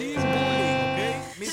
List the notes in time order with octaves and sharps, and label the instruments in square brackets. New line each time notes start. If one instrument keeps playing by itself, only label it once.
[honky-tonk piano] G1 [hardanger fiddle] C4